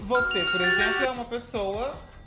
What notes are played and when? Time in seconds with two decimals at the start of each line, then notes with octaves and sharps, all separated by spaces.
0.15 F#4 F6
0.31 F7
0.47 G4 F6
0.64 A6
0.81 G6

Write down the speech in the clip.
Você, por exemplo, é uma pessoa